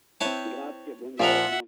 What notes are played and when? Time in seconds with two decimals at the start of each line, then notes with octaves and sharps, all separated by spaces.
0.21 C4 E4 B4 C#5 A5
1.20 A#2 F3 F4 A#4 E5 F#5